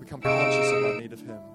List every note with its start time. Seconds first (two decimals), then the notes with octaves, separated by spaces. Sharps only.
0.25 C3 D#4 G#4 D#5 F5 C#6 E6 D7